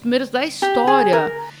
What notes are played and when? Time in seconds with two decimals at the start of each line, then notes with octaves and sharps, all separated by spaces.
0.62 G4
0.87 G#4
1.13 A#4